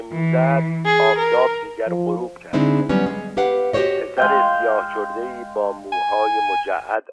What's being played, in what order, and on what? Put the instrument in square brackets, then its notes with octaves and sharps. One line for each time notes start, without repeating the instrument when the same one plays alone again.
[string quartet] E3
G#4
A#4
[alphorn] F3
[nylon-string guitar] D3 G#3 C4 D#4 E4
F#3 G3 B3 C#4
G#3
G4 B4 F5 F#5
F#4 G4 A#4 C5 C#5 D#5
[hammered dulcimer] G#3 F5 G5
[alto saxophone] G#5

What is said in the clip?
می‌زد آفتاب دیگر غروب کرده بود. پسر سیاه ای با موهای مجعد